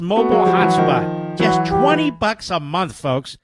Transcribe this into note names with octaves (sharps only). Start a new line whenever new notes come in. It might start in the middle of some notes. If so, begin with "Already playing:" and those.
A3 B3 F#4
F#3 G#3
F3 G3
F3
E3 F#3
D#3 F3
E3 F#3 F#4
G4
E3